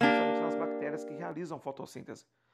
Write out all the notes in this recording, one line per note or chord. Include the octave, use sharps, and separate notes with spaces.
A#3 D4 G4